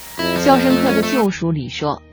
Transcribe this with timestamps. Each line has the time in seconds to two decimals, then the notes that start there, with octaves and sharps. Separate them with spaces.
0.18 F2 E4
0.36 F3
0.53 F3
0.70 A3
0.86 C#4
1.03 A3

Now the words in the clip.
《肖申克的救赎》里说。